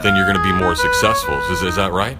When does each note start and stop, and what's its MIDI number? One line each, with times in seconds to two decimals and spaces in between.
0.05 0.33 77
0.34 0.57 68
0.61 0.73 63
0.78 1.02 71
1.03 1.18 73
1.24 1.63 71
1.65 1.83 63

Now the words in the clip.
then you're going to be more successful. Is, is that right?